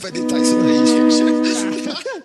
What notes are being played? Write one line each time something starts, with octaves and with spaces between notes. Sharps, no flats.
B3 D#4